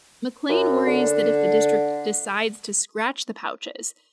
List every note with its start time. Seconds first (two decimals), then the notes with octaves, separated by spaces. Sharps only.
0.49 F#2
0.87 D3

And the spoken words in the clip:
McLean worries that if the district decides to scratch the pouches,